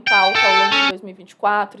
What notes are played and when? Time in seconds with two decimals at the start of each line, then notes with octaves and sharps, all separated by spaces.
0.08 G5
0.36 A4
0.72 C#4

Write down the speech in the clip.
pauta ao longo de 2024,